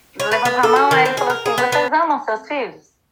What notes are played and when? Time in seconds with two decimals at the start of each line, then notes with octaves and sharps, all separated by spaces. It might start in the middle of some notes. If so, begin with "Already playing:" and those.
0.20 C#5
0.32 B4
0.45 B3
0.63 A4
0.76 F#4
0.91 D#3
1.05 C4
1.17 G#4
1.30 A#4
1.46 G#4
1.58 B3
1.72 B3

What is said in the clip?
levantou a mão, aí ele falou assim, vocês amam seus filhos?